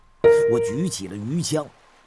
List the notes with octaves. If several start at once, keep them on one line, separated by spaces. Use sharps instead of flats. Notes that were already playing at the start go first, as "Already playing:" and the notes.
A#4